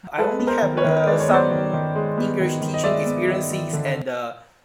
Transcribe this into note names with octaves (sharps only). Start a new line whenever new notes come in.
G#3 A4 B4
B3
A#4 C5
D#3
B4 C#5
D#3
G#3 D5
C#5
B3
C5 D5
D#3
D#3
G#3
B3
D#3
D#3
D#5
G#3 D5 E5
B3
D#3
D#3
D3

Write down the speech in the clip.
I only have uh, some English teaching experiences and uh,